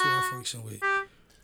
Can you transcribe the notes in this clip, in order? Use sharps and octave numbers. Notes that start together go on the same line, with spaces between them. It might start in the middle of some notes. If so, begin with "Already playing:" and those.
Already playing: F#4
G4